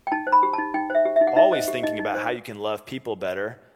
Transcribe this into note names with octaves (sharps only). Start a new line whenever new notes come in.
G5
D#4 A5
C5
B5
G4
D#4 A5
D#4 G5
C5 E5
G4
D#4 E5
F#5
D#4 E5
C5 D#5
G4
D#4 D#5
D#4
C5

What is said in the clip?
always thinking about how you can love people better,